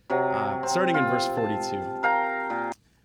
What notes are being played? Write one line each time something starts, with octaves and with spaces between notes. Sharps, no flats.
C3 F#3
C4
F4
A5
A#4 F5 G5 A#5
A#2